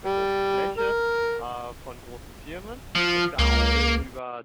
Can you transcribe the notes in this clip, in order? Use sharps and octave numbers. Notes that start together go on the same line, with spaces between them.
G3
A#4
F3
C#2 A#3